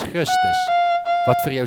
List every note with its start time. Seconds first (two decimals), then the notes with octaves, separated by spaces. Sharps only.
0.28 F#5
0.68 F5
1.06 F5